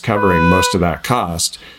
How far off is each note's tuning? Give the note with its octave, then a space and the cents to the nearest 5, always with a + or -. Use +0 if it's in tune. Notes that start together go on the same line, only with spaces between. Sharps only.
B4 +5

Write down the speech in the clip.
covering most of that cost,